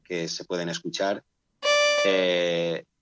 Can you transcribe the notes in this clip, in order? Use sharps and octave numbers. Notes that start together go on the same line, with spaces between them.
D5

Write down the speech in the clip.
se pueden escuchar, eh,